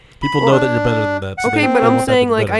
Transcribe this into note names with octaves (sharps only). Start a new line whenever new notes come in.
B5
D4
F#5
C4